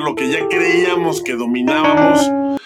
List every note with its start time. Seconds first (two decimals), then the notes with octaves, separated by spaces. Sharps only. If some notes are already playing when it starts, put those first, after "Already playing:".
Already playing: E4
0.17 A4
0.30 G#4
0.41 G4
0.53 F#4
0.65 F4
1.68 D#4
1.84 D4
1.97 D4
2.02 C#4
2.19 C#4